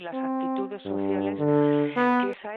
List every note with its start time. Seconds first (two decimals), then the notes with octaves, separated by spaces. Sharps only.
0.13 C4
0.85 G2
1.39 D3
1.96 B3